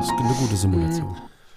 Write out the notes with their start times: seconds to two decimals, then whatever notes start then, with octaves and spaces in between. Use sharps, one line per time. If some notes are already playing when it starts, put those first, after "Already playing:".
Already playing: C2 A#2 F3 G#5
0.09 A#5
0.24 G#5